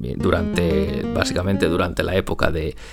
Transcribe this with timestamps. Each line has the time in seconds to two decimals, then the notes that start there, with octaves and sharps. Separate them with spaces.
0.20 A#3
0.37 G#3
0.54 F3
0.71 G3
0.87 G#3
1.04 A#3
1.20 C4
1.38 C4
1.54 C#4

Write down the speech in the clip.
durante, básicamente durante la época de,